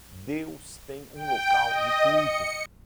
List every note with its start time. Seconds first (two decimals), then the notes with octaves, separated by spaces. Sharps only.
1.15 G5
1.65 D#5
2.10 C#7